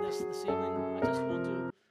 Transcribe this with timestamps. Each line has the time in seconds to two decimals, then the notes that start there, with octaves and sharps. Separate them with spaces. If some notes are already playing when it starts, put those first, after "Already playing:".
Already playing: F#3 G#4
0.20 F#3
0.48 F#2 A4
0.76 F#2
1.02 C3 A#4
1.30 F3